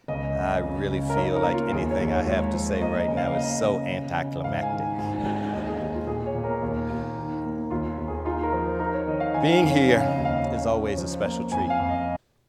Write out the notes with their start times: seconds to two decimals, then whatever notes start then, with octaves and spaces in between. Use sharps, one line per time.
0.08 C#2 D#5
0.35 C#3
0.64 C#2
0.90 C#3
1.10 A#4
1.17 D#4 C#5
1.36 A#4
1.44 A#3
1.54 F4
1.72 D#2 G#4
1.91 C#5
2.00 D#2
2.08 C#5
2.26 G#3
2.54 F3
2.81 A#3 D#5
2.99 D#5
3.07 C#3
3.17 F5
3.35 A#3 D#5
3.62 C#3
3.90 C#3
4.17 C#3
4.44 G#2 F5
4.63 G#5
4.72 D#3
4.98 G#2 G#5
5.26 G#3 G#5
5.53 D#2 D#5
5.67 G#4
5.80 D#2
5.94 F4
6.07 A#2 G#4
6.26 C#5
6.34 A#2
6.44 A#4
6.62 D#2
6.90 D#2
7.17 D#3
7.44 A#3
7.70 D#2 F4
7.98 D#2
8.08 G#4
8.25 D#4 F4
8.43 A#4
8.53 F3
8.79 D#4 A#4
8.94 C#5
9.07 D#3 D#5
9.20 F5
9.34 D#3 G#5
9.52 F5
9.62 F2
9.70 C#5
9.88 C#3
10.00 F5
10.06 D#5
10.16 D#2
10.25 F5
10.44 C#4
10.71 C#4
10.98 F3
11.25 A#3
11.52 F2 G#5
11.70 F5
11.80 F2
11.89 D#5